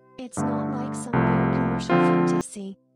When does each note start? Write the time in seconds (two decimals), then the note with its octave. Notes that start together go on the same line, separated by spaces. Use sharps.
0.37 G2 D3 A3
1.13 C2 C3 F3 A3
1.90 D3 F3 C4 F4